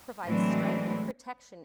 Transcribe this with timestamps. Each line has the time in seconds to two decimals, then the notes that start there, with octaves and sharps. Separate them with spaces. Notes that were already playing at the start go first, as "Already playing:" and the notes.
0.24 A2 E3 F#3 G#3 C4 D4